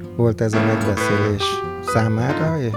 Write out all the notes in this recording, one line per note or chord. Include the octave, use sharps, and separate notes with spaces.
A2 C#3 A3 A#3 C#4 E4
A2 B4
G4 D6
B4 D#6
D3 D#4 F4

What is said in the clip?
volt ez a megbeszélés számára,